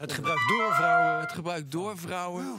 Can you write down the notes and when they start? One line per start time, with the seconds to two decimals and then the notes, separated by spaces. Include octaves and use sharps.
0.25 D6
0.36 B5
0.48 C6
0.59 E5
0.71 F5